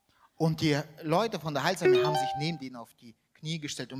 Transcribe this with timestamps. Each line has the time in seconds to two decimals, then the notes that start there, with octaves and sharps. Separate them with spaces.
1.85 F#4
1.95 D#5
2.05 A5
2.15 G5